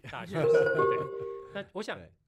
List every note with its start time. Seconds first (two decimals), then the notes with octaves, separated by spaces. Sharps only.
0.44 A#4
0.55 C5
0.66 C5
0.79 G4